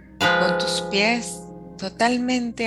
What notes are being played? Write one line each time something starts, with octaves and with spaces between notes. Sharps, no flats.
F3 G#3 B4 F5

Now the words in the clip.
con tus pies totalmente